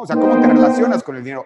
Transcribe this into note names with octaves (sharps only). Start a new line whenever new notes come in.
A#3 B3 D#4 C5 D#5 G5